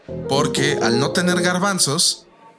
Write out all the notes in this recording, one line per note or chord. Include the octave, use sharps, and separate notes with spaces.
E1 C5
A#4
E2 C3 G3 A#3
A#4
A#1 G4
G#4
A#2 F3 G#3 A#4
G#4
A#1 C5
C#5
C5
A#2 F3 G#3 C#5
C5